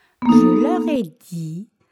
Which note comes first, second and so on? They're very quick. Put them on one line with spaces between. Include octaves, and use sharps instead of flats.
B3 A#3 D#4 A4